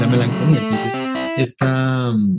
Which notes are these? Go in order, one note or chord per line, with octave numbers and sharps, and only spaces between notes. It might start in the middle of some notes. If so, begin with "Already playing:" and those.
Already playing: C#3
F#3
A3
A3
G4
C4
E4